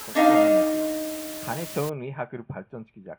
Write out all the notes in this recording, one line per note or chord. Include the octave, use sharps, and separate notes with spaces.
D4 D#4 D#5 F5